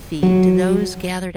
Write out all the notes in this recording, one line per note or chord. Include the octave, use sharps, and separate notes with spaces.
F#3